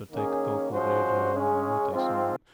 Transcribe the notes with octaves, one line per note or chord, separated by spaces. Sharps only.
D#3 A#3 C#4 G#4
F3 G#3 C#4 F#4 C5
C#3 G#3 C#4 G#4
G#2 F3 C4 F4